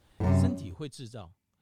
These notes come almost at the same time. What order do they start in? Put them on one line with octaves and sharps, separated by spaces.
A2 F#2 C3